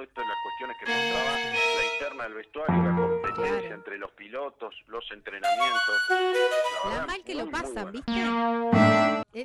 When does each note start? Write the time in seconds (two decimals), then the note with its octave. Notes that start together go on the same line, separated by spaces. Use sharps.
0.16 A#5
0.85 A#3 F#5 G#6
1.53 A#4 E5 D#7
2.69 F2
2.97 A#4
3.24 E6
3.38 A#4
5.44 F5
5.60 C#6
5.74 F#6
5.91 F#6
6.10 F#4
6.34 B4
6.51 D#5
6.64 B5
8.08 A#3
8.73 A2 D4 D#4 E5